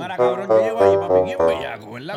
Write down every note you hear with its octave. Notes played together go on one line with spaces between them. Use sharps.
B2
A2
G2
F#2
E2